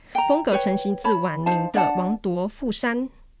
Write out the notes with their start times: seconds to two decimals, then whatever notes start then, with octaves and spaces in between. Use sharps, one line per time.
0.15 G5 A#5
0.52 B4 C#5 G5
1.04 C#5 A5 B5
1.46 D#4 C5 F5 A5
1.74 D4 D5 F#5 A5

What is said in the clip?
风格成型自晚明的王铎、傅山，